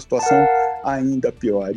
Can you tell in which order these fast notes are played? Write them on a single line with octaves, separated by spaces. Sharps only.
A5 F#5 A#4 F5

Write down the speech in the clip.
situação ainda pior.